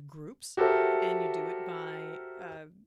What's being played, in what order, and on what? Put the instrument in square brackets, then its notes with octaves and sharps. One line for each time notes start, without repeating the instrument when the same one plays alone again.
[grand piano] F#4 G4 A4 A#4 C5 E5